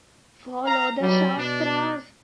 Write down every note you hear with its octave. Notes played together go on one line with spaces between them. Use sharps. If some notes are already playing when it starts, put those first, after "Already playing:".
F5 A#5
F#3 G3
B2 D4